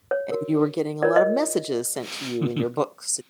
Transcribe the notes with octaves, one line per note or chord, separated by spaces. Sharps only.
C#5
F#4 A#4 C#5
F4 A#4 C#5 D5
D#5